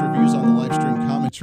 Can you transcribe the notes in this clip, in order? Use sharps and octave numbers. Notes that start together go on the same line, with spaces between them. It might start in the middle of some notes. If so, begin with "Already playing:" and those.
Already playing: D#3 F#3
A#3
A#3
D#3
D#3